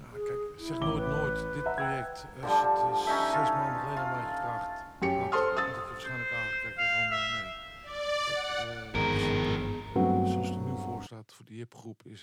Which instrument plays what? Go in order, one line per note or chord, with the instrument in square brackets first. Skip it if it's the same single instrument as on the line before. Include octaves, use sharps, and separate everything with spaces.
[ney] G#4
E4
[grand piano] A1 D6 G7
[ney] B4
[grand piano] E5 F#5 A#5
G5 E6 G#6
[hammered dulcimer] D3 F3 G3
C#4 D#4 E5
F4 A4
F4
[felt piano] F#2 G4 C#7
A4 C5 A5 C6 D#6 F6
D#6 E6 A6
[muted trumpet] C5
F5
E5
[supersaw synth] D5
F#5
[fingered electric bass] G1 G#2 [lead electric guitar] F2 A#4 [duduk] D#3 [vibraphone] B3 G#4 A#5
[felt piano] G2 F#3 A3 B3 C4